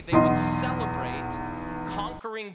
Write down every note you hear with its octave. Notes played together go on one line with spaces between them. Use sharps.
B1 E2 D#5 C6